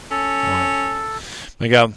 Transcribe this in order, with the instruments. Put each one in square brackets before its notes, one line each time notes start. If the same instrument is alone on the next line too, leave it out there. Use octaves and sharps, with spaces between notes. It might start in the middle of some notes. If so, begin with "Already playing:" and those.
[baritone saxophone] C#4 [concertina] A4